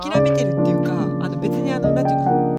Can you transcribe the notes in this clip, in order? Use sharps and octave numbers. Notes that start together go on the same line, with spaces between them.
C#3 D5
F3 A#3 D4
C#3
F3 A#3 D4
C#3 D#5
G5
F3 A#3 D4 F#5